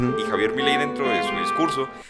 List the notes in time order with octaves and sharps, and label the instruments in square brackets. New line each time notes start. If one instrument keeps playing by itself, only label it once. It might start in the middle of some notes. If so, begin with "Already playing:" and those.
Already playing: [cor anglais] G4
[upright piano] A3
A3
A3
[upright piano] B3 [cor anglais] F#4
[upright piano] G#3 [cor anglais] F4
[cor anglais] G4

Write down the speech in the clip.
Y Javier Milei, dentro de su discurso,